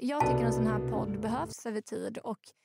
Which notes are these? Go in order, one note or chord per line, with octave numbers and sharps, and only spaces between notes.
C2 B2 B3 D4 A4 A5
G2 D3 A3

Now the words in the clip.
Jag tycker en sån här podd behövs över tid och